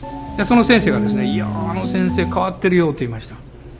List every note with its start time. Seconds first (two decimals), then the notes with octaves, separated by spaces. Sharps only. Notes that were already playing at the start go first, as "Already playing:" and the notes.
0.03 C#4 A5
0.29 C#2
0.55 C#3
0.81 G#3
1.06 D4 F#5
1.32 G#2
1.57 F#3
1.83 B3
2.09 F2 A5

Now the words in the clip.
でその先生がですね「いやあの先生変わってるよ」と言いました。